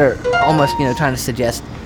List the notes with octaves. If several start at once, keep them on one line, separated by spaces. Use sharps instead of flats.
B4
F5
A#5
C5
A#5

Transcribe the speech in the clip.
her, almost you know trying to suggest